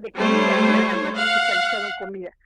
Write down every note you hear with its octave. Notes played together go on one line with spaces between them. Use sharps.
G3 A3 C5 C#5
F5 F#5